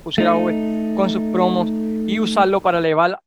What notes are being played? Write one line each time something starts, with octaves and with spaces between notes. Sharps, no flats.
A3 D#4